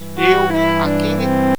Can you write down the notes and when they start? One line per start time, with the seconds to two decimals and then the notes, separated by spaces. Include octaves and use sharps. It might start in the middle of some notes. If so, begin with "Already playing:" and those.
Already playing: G2 E3
0.19 F#4
0.53 E4
0.87 D4
1.21 C4